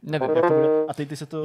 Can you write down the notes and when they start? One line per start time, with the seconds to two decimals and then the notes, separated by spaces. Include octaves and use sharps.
0.21 C3
0.28 D#3
0.35 E3
0.43 F3
0.50 D#3